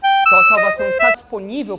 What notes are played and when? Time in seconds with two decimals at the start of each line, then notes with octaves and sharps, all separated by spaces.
0.03 G5
0.26 E6
0.57 D#5
0.78 C5
1.00 E5